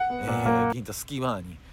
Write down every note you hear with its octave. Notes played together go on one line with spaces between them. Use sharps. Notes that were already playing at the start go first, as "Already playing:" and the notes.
Already playing: F#5
B3
A#2
A#3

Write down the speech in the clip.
えー、銀座スキーバーに